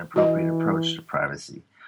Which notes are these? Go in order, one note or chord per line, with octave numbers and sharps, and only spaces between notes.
E3 F#4 D#5